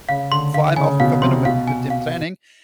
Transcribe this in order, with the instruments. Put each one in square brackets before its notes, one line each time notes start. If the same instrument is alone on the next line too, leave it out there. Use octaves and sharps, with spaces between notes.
[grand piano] C#3 [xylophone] F5
[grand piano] D3 [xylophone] C6
[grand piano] D3 [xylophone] F5
[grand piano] C#3 [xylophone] G#5
[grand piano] B2 [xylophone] F5
[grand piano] C3 [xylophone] C6
[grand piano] B2 [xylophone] F5
[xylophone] G#5
F5